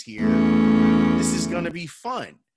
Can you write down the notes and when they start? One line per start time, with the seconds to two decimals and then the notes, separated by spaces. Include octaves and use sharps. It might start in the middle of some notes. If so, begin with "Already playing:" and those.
0.20 E2 A3 C#4